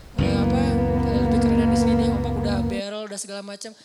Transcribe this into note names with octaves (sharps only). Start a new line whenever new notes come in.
C#2 F#2 E3 A#3 B3